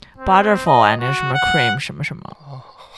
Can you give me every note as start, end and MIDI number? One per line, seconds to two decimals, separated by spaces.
0.18 0.65 60
0.66 0.94 75
1.00 1.32 66
1.34 1.73 78